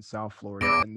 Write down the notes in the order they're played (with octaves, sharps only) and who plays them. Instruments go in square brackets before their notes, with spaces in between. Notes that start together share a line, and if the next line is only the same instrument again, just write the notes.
[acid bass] E2 [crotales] D6 A#6 D7